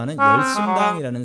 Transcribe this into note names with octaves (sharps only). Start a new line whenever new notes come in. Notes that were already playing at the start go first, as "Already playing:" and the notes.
C#4
C4
G#3
F#3
G#3